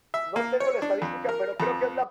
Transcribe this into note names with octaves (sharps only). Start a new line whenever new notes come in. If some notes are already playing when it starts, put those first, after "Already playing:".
E5
A#3
C#5
D4
F2
A#4
F2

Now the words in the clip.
No tengo la estadística, pero creo que es la